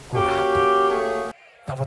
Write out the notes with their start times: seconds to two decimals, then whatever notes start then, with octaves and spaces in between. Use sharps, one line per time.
0.15 A#3 C#4 F#4 G4
0.90 A3 A#3 F#4 G#4 C#5 F5